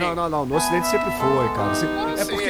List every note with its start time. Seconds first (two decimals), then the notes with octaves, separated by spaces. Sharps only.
0.53 B3 G#5 A5
0.84 E5
1.20 G#3 A4
1.58 D#4 G4